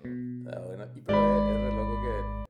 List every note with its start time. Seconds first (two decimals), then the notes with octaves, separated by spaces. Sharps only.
0.05 B2
1.09 G#1 G#2 G#3 D5 B5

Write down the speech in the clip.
¿no? Está bueno. Y pero es, es re loco que